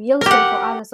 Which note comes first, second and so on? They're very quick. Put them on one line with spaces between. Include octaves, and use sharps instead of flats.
A#4 G4 F#5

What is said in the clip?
illustrated for others,